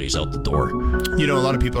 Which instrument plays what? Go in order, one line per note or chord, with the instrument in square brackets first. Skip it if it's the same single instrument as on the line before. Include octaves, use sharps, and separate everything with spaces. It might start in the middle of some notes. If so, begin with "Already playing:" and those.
Already playing: [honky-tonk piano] E3
C#3 E6
C#3
F#3 C#6
B2
F#3 F#6
F#3 F#6
F#3 E6
B2